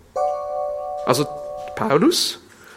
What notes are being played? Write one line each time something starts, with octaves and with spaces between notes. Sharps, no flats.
C5 D5 F#5 C#6 D6